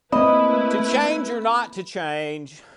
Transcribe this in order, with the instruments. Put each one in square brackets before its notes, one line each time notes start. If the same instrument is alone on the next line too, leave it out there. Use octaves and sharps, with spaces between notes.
[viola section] A3 E4 B4 [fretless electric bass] A#3 C4 [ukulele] D#5 [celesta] B5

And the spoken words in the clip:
To change or not to change